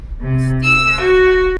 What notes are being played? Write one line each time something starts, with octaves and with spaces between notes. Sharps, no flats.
C3
E6
F#4